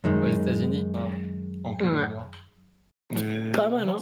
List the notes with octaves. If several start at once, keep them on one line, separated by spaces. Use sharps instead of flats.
F#2 D#3 G#3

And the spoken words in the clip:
Aux États-Unis En Ouais. Canada. Mais Pas mal, non, hein.